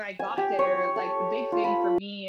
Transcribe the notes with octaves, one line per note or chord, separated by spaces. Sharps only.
G#5
G4
C#5
A4
F4
B5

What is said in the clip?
I got there, like the big thing for me